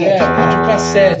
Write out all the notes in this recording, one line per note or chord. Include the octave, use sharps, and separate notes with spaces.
E2
E2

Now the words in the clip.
yeah, yeah. videocassete.